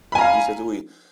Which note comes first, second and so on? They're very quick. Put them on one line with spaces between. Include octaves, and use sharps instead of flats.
B5 G#5 A#5 F5